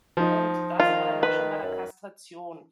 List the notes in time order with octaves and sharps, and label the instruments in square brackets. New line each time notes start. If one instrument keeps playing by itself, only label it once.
[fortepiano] F3 D#4
[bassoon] D#3 [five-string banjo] F4
[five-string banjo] B4
[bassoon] F#2